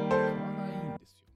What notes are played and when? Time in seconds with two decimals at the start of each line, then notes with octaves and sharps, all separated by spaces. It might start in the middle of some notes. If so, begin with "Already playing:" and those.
Already playing: D#3 G3 A#3
0.11 A4 C5